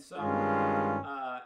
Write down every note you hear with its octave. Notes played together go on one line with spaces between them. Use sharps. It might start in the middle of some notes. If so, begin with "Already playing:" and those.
G2 D#3 G#3 C#4 F4